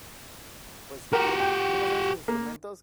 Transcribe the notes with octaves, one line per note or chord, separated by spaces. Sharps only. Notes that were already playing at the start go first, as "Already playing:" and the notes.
F#4 G4 A#4
G5
A#3